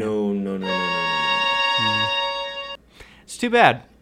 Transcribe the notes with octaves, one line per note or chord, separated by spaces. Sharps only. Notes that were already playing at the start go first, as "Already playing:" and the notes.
C#5 A#5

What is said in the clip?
No, no, no, no, no, no, no, no. It's too bad.